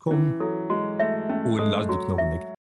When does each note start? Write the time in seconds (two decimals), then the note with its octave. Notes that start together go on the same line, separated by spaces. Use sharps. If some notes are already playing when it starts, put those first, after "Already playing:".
0.06 F#3
0.11 E3 C#4
0.40 F#3 A4
0.70 G#3 F#4
1.00 A3 E5
1.29 A3 C#4
1.59 G#3 A4
1.89 F#3 F#4
2.18 E5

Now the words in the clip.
kommen und lassen die Knochen weg.